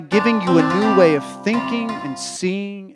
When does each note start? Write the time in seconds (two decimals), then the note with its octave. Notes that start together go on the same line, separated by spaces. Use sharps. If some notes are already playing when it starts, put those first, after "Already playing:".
0.11 A#2 G#3 D4
0.47 C4
0.59 D4
0.70 F4
0.82 C3 G3 G4
1.53 C3 G3 F4
1.89 F4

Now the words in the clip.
giving you a new way of thinking and seeing